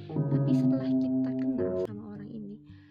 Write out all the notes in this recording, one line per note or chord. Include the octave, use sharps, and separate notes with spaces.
D#3
C#3
C#3
C3
C3
F#2